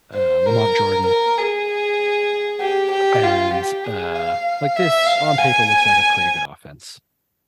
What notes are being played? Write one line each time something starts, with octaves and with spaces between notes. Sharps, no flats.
C5
A#4
A#4
G#4
G4
G4
F4
G4
G#4
F5
E5
F5
G#5